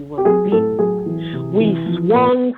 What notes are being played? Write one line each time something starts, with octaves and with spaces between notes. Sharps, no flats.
G4
F#3 G#4
A2 A4
F#3 G#4
E3
C3
E3
F3
A#2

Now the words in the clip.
was beaten. We swung